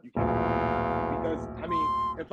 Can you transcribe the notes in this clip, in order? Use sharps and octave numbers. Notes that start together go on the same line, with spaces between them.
D1 A#1 E2 F5
C6